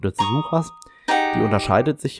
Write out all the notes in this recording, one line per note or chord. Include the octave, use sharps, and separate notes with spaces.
A#5 C#6 D#6
D#4 G4 G#4 F#5